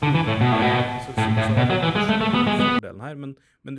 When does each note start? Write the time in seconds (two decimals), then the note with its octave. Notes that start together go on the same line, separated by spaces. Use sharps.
0.03 D3
0.15 E3
0.27 A2
0.41 B2
0.52 A2
0.62 B2
1.18 A2
1.37 A2
1.57 B2
1.70 F#3
1.83 E3
1.96 G#3
2.09 A3
2.21 A3
2.34 B3
2.47 G#3
2.60 B3